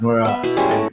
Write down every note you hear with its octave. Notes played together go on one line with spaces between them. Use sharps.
B3 E5
B2 E4 B4
G3 G#3 C#4 E4
A3 C#4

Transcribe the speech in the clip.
nuevas eh,